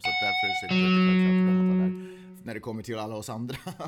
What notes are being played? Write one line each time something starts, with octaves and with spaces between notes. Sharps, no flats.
F#5
F#3